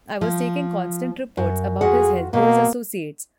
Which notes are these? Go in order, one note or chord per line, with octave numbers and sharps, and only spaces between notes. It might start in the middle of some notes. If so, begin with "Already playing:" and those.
F3
F#2
F2 F#4 G#4 F#5
B2 A#3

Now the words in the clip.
I was taking constant reports about his health through his associates.